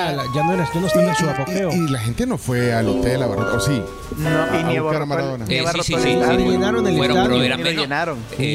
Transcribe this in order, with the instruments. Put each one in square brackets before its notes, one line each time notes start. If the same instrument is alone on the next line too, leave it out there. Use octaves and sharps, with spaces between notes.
[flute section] C#6
G#5
A#4
A#5
D#5
A4
G4
D#5
F#5
E6
[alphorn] G2 [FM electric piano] F6 G6 C7
[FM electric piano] C4 F#4
[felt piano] C#6 F6
[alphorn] B2 [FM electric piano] C#4 [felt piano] B4 E5 A6
[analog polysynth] F2 C3 B3 F#4 C#6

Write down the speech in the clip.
no era, ya no era, ya no estaba en su apogeo. y- y la gente no fue al hotel a Barrota. O sí. No, A- y a ni buscar a Maradona. Eh, sí, el estadio. llenaron el Fueron, estadio. pero lo menos. llenaron.